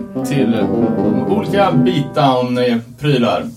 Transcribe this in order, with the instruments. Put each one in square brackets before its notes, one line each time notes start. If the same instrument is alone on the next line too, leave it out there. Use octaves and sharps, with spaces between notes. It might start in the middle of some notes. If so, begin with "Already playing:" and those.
Already playing: [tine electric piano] G3
[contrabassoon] C3
[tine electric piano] B3
[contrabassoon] G#2
[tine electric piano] D#3
[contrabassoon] G2
A#2
[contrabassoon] A2 [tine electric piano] G3
[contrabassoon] G2
G#2
[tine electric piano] C4
[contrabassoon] G2
[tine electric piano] A#2
[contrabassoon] F2
[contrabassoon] E2 [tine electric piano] G3